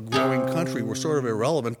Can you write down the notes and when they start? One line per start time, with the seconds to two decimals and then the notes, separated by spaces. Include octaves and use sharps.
0.12 C3 G4 G#4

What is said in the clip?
growing country were sort of irrelevant